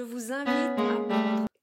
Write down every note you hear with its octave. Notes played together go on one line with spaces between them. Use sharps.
B3 C#4
G#3 A#3
G3 A3